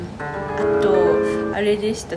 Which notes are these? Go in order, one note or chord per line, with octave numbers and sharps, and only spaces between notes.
D3
G3
G#4
A2
C#3
D5
C5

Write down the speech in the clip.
あとあれでした。